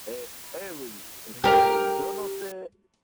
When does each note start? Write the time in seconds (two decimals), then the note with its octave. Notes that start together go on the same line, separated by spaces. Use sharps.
1.44 G4 A#4